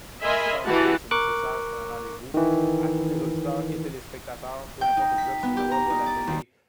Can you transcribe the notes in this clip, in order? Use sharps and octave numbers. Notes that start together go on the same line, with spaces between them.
A#4 D#5 E5 G#5 B5 C6
E3 F#4 G4 A5
A#4 C#6 D6 F#6
D#3 E3
G5
D#4
B6
B3
G4
A#5
D#4
D5
D#2